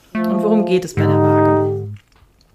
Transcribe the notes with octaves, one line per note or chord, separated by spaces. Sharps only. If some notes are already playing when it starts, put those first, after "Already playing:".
F3 A3
G#2 D3 D#4 G4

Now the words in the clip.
Und worum geht es bei der Waage?